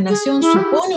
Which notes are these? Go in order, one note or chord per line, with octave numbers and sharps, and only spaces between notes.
G#4
E4
G4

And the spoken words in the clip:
nación supone